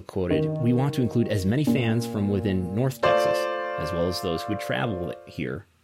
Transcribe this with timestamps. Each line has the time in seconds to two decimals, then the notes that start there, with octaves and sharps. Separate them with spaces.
0.30 D#3
1.67 A#2
3.03 A3 F4 C5 D5